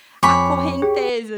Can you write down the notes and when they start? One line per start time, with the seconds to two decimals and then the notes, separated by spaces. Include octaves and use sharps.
0.23 F2 C#5 G#5 B5 D6
0.82 G4 G#4